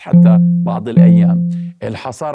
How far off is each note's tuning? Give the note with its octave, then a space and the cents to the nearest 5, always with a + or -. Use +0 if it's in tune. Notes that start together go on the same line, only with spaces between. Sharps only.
F3 -10
F3 -20